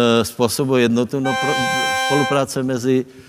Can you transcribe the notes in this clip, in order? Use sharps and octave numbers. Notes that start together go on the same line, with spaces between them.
C5 G5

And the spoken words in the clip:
způsobuje jednotu? No, spolupráce mezi,